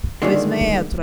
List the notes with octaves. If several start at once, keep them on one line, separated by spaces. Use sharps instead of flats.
G2 A#2 D3 D#3 G#3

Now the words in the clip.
2 metros.